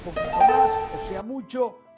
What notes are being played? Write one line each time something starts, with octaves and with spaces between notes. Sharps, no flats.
D#5
F5
A5
G5
A4